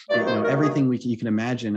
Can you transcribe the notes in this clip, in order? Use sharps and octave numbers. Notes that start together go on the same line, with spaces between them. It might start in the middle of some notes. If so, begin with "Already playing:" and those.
G2 D#3 F#3 A3 D5
C5
A#4
G#4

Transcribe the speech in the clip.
you know, everything we can, you can imagine.